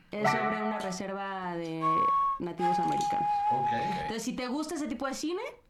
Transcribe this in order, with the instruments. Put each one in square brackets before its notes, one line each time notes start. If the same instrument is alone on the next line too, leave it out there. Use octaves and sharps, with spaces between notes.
[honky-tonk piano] E5 F#5 A5 D6 A#6 D7
[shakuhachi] C#6
G#5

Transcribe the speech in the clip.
Es Ok. sobre una reserva de nativos americanos. ok. Entonces, si te gusta ese tipo de cine,